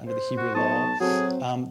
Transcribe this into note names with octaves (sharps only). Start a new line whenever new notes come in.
C5
F#4
B1 D#5 A5 C#6 D#6
F#3 C4 F#4 G#4 A4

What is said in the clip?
under the Hebrew law, um,